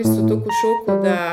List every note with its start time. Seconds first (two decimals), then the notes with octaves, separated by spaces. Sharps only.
0.05 A2
0.49 A#5
0.88 G3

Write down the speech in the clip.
bistvu tako v šoku, da